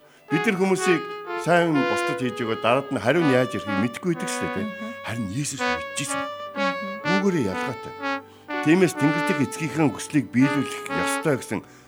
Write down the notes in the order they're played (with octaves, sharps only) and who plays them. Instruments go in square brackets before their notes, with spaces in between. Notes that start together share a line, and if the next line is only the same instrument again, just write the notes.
[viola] F#4 [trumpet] G#4
[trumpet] F#4 [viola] G#4
[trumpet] F4 [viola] A4
[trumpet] F4 [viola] B4
[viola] G#4
[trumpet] B3 [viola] D5
[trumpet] C#4
[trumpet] B3 [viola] C#5
[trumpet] B3 [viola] C#5
[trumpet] C#4 [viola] D5
[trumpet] C#4 [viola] C#5
[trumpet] D4 [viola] A4
[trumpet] B3
C#4
[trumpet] D4 [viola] F#4
[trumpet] D4 [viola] A4
[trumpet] D4 [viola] G#4
[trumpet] C#4 [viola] A4